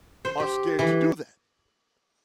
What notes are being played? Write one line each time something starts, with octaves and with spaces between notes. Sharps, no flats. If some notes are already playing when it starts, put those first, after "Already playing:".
C5
G4
E3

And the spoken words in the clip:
are scared to do that.